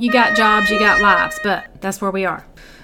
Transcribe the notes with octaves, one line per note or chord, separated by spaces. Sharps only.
D#5
D#5